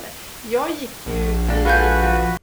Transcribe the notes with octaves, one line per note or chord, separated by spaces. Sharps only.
A#1
A#2 D4
F4 F#4 A4 B4 F5 F#5 G#5 G6
F3